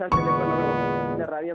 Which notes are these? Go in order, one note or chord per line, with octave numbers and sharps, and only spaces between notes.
E2 A#2 D3 E3 G#3 B3 C#6